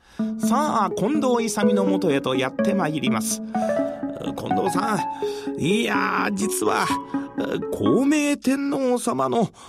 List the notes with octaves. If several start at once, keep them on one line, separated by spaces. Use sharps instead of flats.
A3
A3
A3
G#4
A3
G#4
A3 B4
D4
C#4
C#4
A3 C#5
C#4
A3
A3
A3 F#5
E5
D5
C#4 E5
C#4
C#4
C#4 F#5
G#5
C#4
G#5
C#4 A5
G#4
C#4
G#4
C#4 B5
C#4
F#4
A4
C#6
C#4 B5
C#4
C#4
A4
C#4 C#6